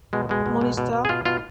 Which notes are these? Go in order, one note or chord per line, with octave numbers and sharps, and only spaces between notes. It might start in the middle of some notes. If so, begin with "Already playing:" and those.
B2 G#3
B2 G#3
B2
B2
B2
B2
G#4
B2 F4
B2 F4